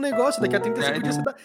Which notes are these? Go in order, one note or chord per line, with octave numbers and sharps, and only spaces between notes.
E5
B2
A#4
G#6
D3